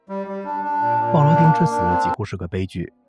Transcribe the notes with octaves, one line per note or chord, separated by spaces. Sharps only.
G3
G3
D4
D4
A#2
A#2
D4
A#3
A#3
D4
C4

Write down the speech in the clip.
鲍罗丁之死几乎是个悲剧。